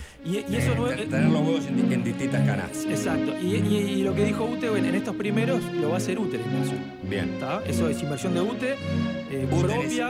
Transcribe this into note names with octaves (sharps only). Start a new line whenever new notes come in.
C#4
F2 C3 D#3 C#4
D#4
G#2 D#3 F#3 A#3 C#4
C#4
C3 F#3 A#3 C4
C#4
C#3 G#3 C4
D#4
A#2 G#3 C4
G#2 F3 G#3
C4
F#2 D#3 G#3 C4 D#4
D#4
A#2 G#3 C4
C#3 F3 A#3 F4
A#2 G#3 C4
F#4
C#3 G#3 C4
G#2 F#3 C4 C5
C5
F#2 F3 A#3 C#5
F5
A#2 G#3 C4 D#5
C#5
F#2 D#3 A#3
F2 C#3 F#3 C4 C5
D#4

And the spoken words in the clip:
Y, y eso Eh, no- tener los huevos en, di- en distintas canastas. Exacto. Y, y- y lo que dijo UTE, bueno, en estos primeros lo va a hacer UTE la inversión. Bien. ¿Está? Eso es inversión de UTE. Eh, UTE propia.